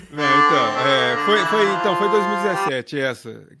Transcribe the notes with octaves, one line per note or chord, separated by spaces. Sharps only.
D3 D4
C4
A3
A#3
D3 D4
E3 E4
F3 F4
G3 G4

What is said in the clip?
Não, então, é, foi, foi, então, foi 2017 essa.